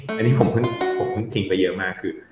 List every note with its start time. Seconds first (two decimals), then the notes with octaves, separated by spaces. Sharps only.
0.09 A3
0.64 F4
0.81 F#4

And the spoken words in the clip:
อันนี้ผมเพิ่งผมเพิ่งทิ้งไปเยอะมากคือ